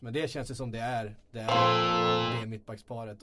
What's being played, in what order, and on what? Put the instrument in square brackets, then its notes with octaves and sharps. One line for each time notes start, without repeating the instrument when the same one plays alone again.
[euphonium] F2 [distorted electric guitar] A#2 [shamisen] C4 F4 [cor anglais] A4